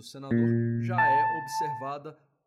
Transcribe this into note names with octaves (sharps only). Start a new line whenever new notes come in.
A#2
A5